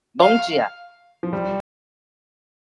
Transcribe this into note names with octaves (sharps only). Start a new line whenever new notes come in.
F5
F3
G3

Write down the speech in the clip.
Bom dia.